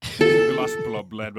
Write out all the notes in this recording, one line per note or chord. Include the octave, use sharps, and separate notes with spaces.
A4